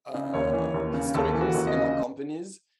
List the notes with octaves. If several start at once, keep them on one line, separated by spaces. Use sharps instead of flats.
C#3
D#2 C#5
E3
D#2
C#3
D#2 A4
E3
F#4
D#2
D#5
C#3